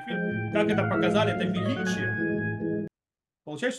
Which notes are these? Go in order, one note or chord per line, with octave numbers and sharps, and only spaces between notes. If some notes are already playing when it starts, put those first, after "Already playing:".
Already playing: G5
F3 G#3
A2
E3 G#3
A2 F#5
F5
E3 G#3 E5
F5
A2
F#3 A3
A2 D#5
C#5
F#3 A3 F#5
G#5
A2
E3 G#3
A2
E3 G#3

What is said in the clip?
фильм, как это показали, это величие. Получается,